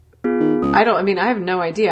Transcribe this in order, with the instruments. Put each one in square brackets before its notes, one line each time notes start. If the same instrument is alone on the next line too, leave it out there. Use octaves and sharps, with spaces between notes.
[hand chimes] B3 F4 G#4
[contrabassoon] D#3
[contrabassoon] C#2 [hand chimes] D#6